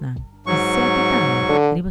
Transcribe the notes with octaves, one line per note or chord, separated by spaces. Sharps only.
G#2 F#3 C#6
D3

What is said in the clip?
nan, e sete também riba